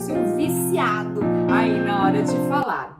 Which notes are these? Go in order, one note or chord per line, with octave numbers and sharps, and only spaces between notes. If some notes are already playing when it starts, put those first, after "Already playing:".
Already playing: A#2 F3 G4 G#4
D#4
F4
C3 F3
A#2 F3 D#4
C4
C4
C3 F3 D4
C5